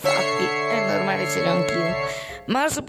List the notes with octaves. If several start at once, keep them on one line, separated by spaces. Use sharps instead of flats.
D3 A4 C#5 E5 C7 C#7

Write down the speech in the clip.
fatti. È normale, c'ero anch'io. Marsub,